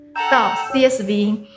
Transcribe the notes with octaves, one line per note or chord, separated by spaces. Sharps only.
A4 F#5 G5 A#5 E6